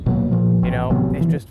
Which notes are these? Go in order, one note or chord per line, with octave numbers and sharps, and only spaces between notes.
B2 F#3 A#3
A#2 F3
A1
A1 C3 F#3 B3
E3